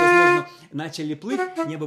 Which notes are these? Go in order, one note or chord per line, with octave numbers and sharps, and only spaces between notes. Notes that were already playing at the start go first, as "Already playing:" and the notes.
Already playing: F4
G4
F#4
E4